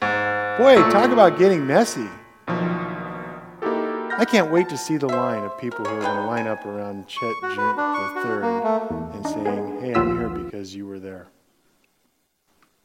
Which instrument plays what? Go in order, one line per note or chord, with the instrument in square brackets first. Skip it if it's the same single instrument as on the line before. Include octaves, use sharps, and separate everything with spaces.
[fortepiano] G#2
A#2 A3 C#6 E6
[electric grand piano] A#1 B2 D#3 F3 F#3
A#3 D#4 E4 F#4 G4 A4
F#5 B5 F6 G6 A#6
A5
[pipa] C5 E5
A#4
G#4 C#5
D4 D#4 B4 G5
G#5
[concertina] C#6
F#4
B4
D4
C#6
F#4
A#3
A3
[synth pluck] E2
D4 D#4
G#3 B3 G#4
A#1 D#2 B3 F4 E6 B6